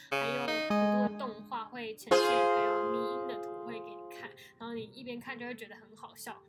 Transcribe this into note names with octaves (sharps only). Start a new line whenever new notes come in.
C#3
D#4
G#3 D#5
F4 G#4 C5